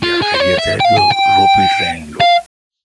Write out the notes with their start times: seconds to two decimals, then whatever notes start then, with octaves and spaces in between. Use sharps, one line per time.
0.03 F4
0.22 G#4
0.34 C5
0.40 C#5
0.58 E5
0.80 G5
0.85 F5
0.98 G#5
1.12 G5
2.21 F5